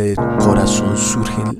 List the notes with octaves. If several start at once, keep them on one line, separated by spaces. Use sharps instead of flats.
C#2 A#2
G#2
C#2